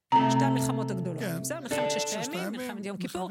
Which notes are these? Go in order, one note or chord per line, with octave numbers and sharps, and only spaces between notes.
C3 A3 A#5
D4 A4